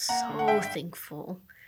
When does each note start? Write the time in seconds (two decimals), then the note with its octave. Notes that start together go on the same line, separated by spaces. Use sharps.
0.09 A#3 F#5 A#5
0.29 D3
0.39 F#5
0.48 G2 E5 G5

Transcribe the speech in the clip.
so thankful